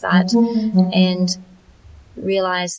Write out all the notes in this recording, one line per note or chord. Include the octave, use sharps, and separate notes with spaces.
F#3
A#3
A3
F#3
F#3
F#3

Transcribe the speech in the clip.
that and realize